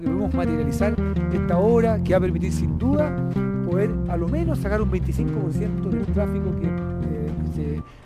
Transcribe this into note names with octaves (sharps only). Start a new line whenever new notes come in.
F1 C4
D#2
C4
F1 A#3
D#2
D#2 A#3
D#2 G3
D#2 F3
F1 G3
F1 F3
F1
F1
D#2
D#2
D#2
F1
F1
G3
C3 F3
C3
C3 G3
C3
C3 F3
C2
C2
C2
C3
C2
C2
C2
C3 D#3
C3
C2 F3
C2
F1 A#3
G3
D#2 F3
G3
D#2
F1
F1 F3
F1
D#2
D#2
D#2
D#2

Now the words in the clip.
que podemos materializar esta obra que va a permitir sin duda poder a lo menos sacar un 25% del tráfico que eh, se